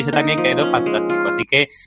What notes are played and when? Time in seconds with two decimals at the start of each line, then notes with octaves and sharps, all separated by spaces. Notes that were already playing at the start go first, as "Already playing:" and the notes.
Already playing: A#3
0.13 D#4
0.38 F3
0.61 C#4
0.86 G#3
1.09 F4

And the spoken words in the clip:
ese también quedó fantástico así que